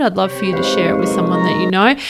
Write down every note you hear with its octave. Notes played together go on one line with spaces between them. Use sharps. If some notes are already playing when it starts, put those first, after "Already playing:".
C3 C#5 G5 B5
F#3 G#3 D#4 B4 C5 F5
A#4 C#6
C4 A#5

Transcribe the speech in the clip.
I'd love for you to share it with someone that you know.